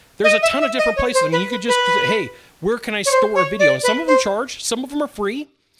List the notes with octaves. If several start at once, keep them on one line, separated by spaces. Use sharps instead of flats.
D#5
E5
E5
D#5
C#5
C5
B4
B4
B4
C#5
C5
C#5
D5
B4
C5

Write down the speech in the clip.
There's a ton of different places. I mean, you could just say, hey, where can I store a video? And some of them charge, some of them are free.